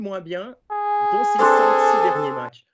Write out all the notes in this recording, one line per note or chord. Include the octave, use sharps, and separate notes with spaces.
G#4
C4 D4 A4 C6